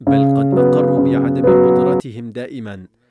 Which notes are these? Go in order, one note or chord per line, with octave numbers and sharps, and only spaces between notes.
C#3
F#3 B3
C#3
F#3 B3